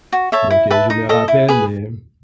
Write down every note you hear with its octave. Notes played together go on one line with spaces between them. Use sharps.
F#4
A4 C#5 E5
E4
B4 E5 A5
D#4
A4 D#5
E4
G#4 B4